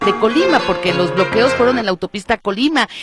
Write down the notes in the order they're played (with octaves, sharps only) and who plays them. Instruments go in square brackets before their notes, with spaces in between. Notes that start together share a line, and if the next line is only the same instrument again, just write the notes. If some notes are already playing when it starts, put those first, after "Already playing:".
[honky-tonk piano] A#3 [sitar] F#4 G#4
[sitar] B4
C5
[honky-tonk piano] F3 [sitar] A4 B4
[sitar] B4 C#5
[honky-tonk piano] C#3 [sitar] B4 C#5
[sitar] A#4 C5
[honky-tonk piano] F2
[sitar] A#4 C5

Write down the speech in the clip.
de Colima, porque los bloqueos fueron en la autopista Colima.